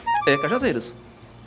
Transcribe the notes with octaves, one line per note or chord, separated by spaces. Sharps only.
A#5
G#5
D6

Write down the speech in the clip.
é Cajazeiras.